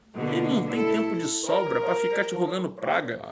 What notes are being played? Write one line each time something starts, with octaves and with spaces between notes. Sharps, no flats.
B2 D3 A#3
E4 A4
A#4